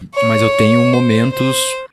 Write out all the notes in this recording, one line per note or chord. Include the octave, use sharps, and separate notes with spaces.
C#5
C5
C5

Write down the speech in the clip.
mas eu tenho momentos.